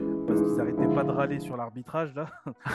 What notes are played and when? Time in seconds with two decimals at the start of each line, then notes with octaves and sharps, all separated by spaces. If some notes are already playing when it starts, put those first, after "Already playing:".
Already playing: E3 G#3 C#4
0.28 E3 G#3 C#4 D#4
0.78 D3 F3 G#3 E4